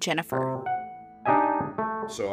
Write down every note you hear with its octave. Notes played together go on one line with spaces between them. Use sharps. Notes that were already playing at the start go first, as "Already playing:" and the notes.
C3
F#5
D4 D#4 G4 D#5 E5 G#5
A3